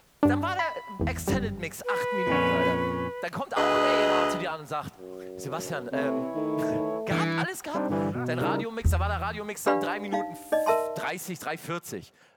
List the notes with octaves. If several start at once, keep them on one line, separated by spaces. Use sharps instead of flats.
G2 D4
B5
G#1 E2
G1 F#2 G3
B4
F2 A#2 C#4
D2 G#4 B4 D#5
F#2
C3 E3 A3 E4 C#5
D#3 A3
G2 E3
G3 C4 D4 D#4 G4 C5
G2 D3 E3 G3
B2
C#3 G3 D#4 E4 A#4
E2
D4 G4 B4 D5 F5 B5
D#4 F5
D#4 D5 D#5
A#4 E5 A5 C6